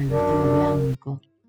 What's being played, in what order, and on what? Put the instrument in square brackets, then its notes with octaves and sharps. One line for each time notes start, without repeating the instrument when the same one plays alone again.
[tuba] F#2 [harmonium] D4 [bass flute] A#4